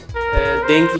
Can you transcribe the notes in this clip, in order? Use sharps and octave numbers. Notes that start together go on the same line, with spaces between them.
A#4
C5